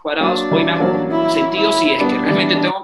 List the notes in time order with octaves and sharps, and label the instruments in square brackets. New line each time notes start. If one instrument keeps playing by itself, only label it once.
[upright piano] F#3 A#3 [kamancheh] D4
[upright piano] E3 G3
F#3 A#3
[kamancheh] E4
E4
[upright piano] G3 B3 [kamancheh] D4
[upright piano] E3 G3
G3